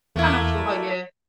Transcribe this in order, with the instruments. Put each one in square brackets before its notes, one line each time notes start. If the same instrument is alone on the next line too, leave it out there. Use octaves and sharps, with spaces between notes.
[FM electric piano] E2 [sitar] A3 A#3 E4